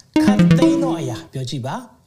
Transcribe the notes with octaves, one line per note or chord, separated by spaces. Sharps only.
D#4
G#3
F3
E3
E4